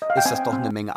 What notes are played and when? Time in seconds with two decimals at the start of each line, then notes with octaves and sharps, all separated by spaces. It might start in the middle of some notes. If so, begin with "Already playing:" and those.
0.02 D#5
0.10 F5
0.17 G5
0.25 C4 G#5
0.53 C4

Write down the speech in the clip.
ist das doch eine Menge